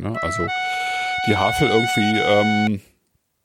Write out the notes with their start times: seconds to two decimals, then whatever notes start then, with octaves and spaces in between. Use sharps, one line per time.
0.15 E5
0.48 F#5
2.13 F#5